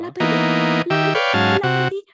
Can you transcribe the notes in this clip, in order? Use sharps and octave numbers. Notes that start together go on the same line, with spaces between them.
E3 A#3 B3 D#4
D#3 G4 E5
B4 C#5 D5 F5 G5
G#2 F#3 C#4 F5 A5
C3 F#4